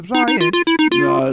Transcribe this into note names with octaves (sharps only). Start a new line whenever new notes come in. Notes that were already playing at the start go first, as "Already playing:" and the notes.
D#4
D#4
F4
F4
E4
D#4
F4